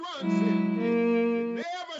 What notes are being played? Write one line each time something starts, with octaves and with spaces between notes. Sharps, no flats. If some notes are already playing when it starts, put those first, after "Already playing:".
F#3 G#3 E4
A#3